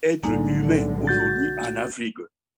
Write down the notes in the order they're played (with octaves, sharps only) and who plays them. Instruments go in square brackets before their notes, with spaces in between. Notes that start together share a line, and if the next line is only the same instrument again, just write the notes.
[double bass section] B1 D3 G#3 [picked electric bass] A2 G3 [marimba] A#3 D#4 G#5
[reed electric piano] F#4 G6 A6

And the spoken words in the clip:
être humain aujourd'hui en Afrique?